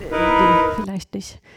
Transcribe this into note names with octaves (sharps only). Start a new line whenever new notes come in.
D#4 E4 A#4 B4